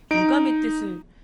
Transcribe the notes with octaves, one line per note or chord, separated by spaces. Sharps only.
D#4 D7